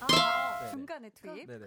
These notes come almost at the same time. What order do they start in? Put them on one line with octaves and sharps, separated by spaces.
C6 E5 F5